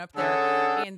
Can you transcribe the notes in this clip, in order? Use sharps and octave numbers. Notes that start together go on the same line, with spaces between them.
D3 C#4 G#4 A4